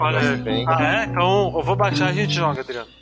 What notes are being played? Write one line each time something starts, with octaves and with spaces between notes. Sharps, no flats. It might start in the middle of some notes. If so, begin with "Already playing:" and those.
Already playing: B2
B1 B3
B2 C4
B1 C#4
B2
B1
B2
D3 D4
G2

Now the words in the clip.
Olha, ah, é? Então eu vou baixar e a gente joga, Adriano.